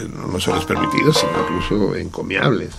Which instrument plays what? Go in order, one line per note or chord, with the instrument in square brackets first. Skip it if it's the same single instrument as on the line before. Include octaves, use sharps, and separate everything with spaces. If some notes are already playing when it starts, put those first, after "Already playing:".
[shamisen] D#3 G#4 G5
[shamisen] D4 D#4 [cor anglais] C5
[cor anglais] F3 [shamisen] B4 C5 D5
[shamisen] D#3 A#4 C#5